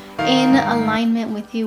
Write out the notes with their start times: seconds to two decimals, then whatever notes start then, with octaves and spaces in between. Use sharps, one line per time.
0.19 D#3 F5
0.50 G#2